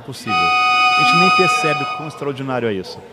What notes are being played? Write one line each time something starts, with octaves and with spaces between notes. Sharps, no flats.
F#5 D#6